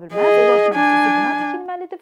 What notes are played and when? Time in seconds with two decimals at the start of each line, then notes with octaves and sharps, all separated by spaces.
0.14 G#4 D#5
0.74 D4 G#5